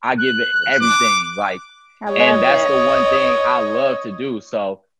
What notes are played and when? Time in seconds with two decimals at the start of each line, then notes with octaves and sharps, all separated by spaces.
0.18 F#6
0.82 D6
2.10 C#5 D#5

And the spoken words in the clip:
I give it everything. Like, and that's the one thing I love to do. So